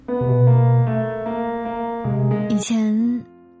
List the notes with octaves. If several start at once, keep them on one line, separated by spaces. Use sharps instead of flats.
B3
C3
B2
A#3
A3
A#3
A#3
C3 G#3
G#3